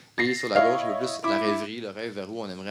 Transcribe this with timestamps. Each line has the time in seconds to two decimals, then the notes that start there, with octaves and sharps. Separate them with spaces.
0.18 A6 A#6 C7
0.55 E4 C#5 D#5 F5
1.24 E4 D6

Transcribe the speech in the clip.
et sur la gauche, un peu plus la rêverie, le rêve vers où on aimerait